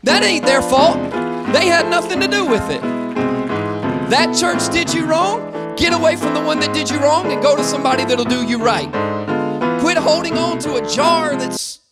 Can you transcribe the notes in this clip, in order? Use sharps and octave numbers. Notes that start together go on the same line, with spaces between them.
B2 G#3 B3 D4 G#4
F3 B3 D4 F4 B4
E2 C3 F3 G#3 D4
E3 B3 F4 G#4 B4
G#2 G#3 C4
F3 A3 E4 G#4 C5
C2 C3 G#3 D4
F3 G#3 C4 F4
B2 G#3 B3 E4
C2 B2 G#3 C4 G#4
G#2 E3 G#3
D2 C3 F3 G#3 B3
B2 B3 E4 A4
A2 E3 G#3 C4 F4
D2 C3 E3 B3
E3 G#3 D4
E3 A3 D4
G#2 F3 B3
E3 A3 C4 E4
G#2 G#3 C4
G#2 G#3 C4
D3 G#3 D4 G#4 B4
C3 E3 G#3 C4 G#4
G#2 F3 A3 E4 A4
E2 B2 B3 E4
E2 D3 A3
G#2 G#3 D4 A4 C5
D3 G#3 B3 F4
E3 B3 F4 B4
F2 E3 G#3
C2 B2 A3 E4
D2 D3 A3 D4
B2 G#3 C4 F4
C3 F3 G#3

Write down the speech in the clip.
That ain't their fault. They had nothing to do with it. That church did you wrong. Get away from the one that did you wrong and go to somebody that'll do you right. Quit holding on to a jar that's,